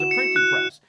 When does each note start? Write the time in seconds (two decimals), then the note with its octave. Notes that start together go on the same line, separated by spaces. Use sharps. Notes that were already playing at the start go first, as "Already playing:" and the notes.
Already playing: E4 F#4 E7
0.11 C#7
0.36 F#6